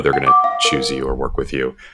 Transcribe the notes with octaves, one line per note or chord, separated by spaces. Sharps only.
F#5
D6
F5
A#4